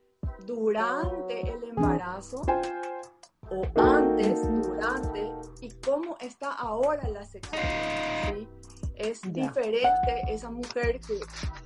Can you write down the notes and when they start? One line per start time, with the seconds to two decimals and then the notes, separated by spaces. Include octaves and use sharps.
0.80 F#3
1.77 E3 C4 D4 G#4
2.47 F4 C5 G5 G#5
3.76 A#3 D#4 F#4 A4 G5
7.53 D#4 F4
9.84 F#5